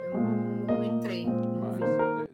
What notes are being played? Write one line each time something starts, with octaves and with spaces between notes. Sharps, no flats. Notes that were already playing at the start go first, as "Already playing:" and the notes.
Already playing: C5
A#2 G#3 C4
A#2 A#3 D#5
A#2 G#3 C4
D#3 A#3 C5
A#4